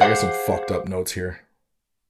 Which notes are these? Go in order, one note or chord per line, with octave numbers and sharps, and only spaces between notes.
G4 G#4 C5 F5 F#5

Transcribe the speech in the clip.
I got some fucked up notes here.